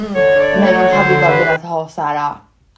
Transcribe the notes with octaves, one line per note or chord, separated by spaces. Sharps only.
D3 C#5
D3
D5
A3
C#5
F#3
D3 C5
D3
G2 B4